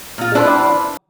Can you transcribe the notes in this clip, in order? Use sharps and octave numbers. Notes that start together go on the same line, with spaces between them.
A#2 F4
D4 E4 B4 C5